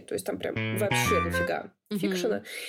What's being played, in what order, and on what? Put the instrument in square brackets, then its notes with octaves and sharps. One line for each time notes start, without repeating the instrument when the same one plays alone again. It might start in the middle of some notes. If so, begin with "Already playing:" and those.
[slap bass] A2
[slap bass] B2 [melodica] G#5 A#5
[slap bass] F2 [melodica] D6
[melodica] C5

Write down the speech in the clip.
То есть там прям вообще дофига фикшена.